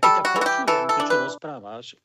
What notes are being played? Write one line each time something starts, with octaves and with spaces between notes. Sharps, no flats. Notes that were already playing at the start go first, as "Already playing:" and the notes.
G3 A4
F#4
E3
F#4
G4
E3 A4
A4
D4
B4